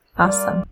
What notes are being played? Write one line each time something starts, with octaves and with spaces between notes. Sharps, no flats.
G3 F4 A#4 D5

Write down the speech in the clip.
awesome.